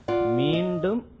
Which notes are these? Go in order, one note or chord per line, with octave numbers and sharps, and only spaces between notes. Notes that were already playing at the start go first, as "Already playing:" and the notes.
F4 D5 F#5
D#5